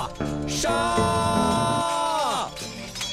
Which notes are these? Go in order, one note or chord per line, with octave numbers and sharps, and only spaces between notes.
D2
A#2
G1 F2 A2 A3
E2 G#3 B3
D2 A#2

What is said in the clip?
杀！